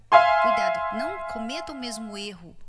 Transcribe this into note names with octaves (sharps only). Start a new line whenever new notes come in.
E5 F5 G#5 C6